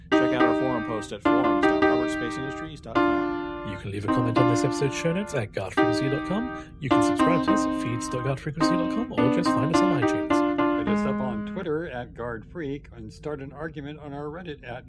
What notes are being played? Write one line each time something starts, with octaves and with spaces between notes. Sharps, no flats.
D#4 G4
D#4 G4
D4 F4
D4 F4
D#4 G4
D#4 G4
D4 F4
C4 D#4
D4 F4
D#4 G4
D4 F4
C4 D#4
C4 D#4
C4 D#4
B3 D4
C4 D#4
D4 F4
D#4 G4
D4 F4
D4 F4
G#3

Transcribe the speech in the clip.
Check out our forum post at forums.robertspaceindustriescom. You can leave a comment on this episode's show notes at guardfrequency.com. You can subscribe to us at feeds.guardfrequency.com or just find us on iTunes. Hit us up on Twitter at GuardFreak and start an argument on our Reddit at